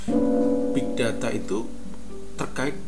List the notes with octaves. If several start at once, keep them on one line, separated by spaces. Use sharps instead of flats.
A#3 C#4 D4 B4